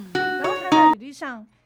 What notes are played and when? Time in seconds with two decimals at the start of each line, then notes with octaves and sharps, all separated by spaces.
0.15 F#4
0.44 C#5
0.72 D#4